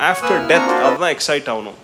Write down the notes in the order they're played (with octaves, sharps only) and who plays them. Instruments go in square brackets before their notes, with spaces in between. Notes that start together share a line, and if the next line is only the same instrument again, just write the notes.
[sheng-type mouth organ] C#5 F#5 C#6
A#3 B4 G#5 D#6 E6 F#6
E4 F6
A#3 C4 D4 A#5 C#6 F6
D4 F4 F#4 C5 D5
C4 B4 D#5 A5 E6